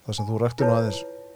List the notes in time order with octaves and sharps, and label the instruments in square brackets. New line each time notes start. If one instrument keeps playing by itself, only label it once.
[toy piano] G#5
E4 F4 A4 B4 C#5 A5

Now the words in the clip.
þar sem þú rætti nú aðeins